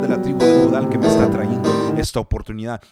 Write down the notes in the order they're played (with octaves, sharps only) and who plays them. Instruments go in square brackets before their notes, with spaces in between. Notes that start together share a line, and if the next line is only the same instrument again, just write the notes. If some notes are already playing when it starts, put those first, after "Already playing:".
Already playing: [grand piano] G3 B3
F#3
[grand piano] B2 [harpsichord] E3 B3 E4 B4
[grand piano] C3
A2
C3
B2
[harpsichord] E2 D#3 A3 [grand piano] A2
[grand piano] G2
A2
B2
[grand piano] A2 [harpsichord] D#3 G3 C4
[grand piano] A2
D#3